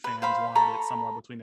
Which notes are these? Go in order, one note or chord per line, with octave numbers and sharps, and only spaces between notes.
B4
C5 F5 B5
A4 A#5 B5 C#6